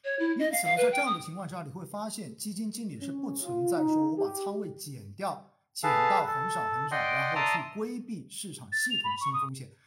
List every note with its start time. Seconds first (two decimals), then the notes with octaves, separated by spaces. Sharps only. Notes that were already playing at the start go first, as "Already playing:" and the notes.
0.04 C#5
0.19 E4
0.39 D#5
0.51 F5
0.64 F5
0.77 B4
0.92 G5
1.05 D#6
3.00 C#4
3.43 F4
3.75 D#4
4.17 G4
5.83 G#4 A4 B4 F5 A5
6.27 A4
6.91 D5 D#5 F#5 G5 C6
7.35 D5 E5 A5 A#5 C6 D#6
8.72 A6
8.91 F7
9.04 B5
9.21 C#6
9.33 D#6